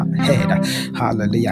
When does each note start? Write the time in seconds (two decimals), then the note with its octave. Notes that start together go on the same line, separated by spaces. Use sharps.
0.19 C4
0.26 A#3
0.33 A#2
0.40 G3